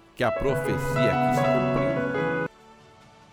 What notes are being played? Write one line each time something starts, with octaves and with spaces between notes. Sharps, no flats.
E5
C#5
C#3 B4
G#4
C#3
B4
C#3 E5
B3 F#5
C#3 C#5
E5
F#3
C#4 C#5
C#4 B4
G#4
E3 B4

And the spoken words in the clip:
que a profecia aqui se cumpriu.